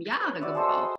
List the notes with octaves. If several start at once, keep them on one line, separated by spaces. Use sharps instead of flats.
B4 C#5
F#4 D5 E5
G#4 A4 C5 D#5